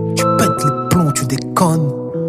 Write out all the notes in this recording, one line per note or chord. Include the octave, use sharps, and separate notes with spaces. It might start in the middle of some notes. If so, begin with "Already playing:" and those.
E6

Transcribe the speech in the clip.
tu pètes les plombs, tu déconnes.